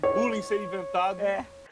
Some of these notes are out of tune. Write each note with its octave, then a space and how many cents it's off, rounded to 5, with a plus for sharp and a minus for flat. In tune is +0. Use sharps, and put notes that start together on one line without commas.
C#5 -15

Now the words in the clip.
bullying ser inventado, É.